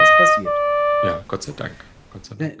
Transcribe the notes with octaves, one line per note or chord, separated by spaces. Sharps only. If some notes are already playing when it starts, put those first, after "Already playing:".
Already playing: D#5
D5